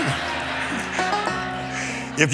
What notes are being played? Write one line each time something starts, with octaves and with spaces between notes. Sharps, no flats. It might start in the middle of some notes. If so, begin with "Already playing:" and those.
Already playing: F2 F3 F4
D#2
C3
F#3
F#3 F#4
G#4
C2 F#4
C3
A#3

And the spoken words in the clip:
If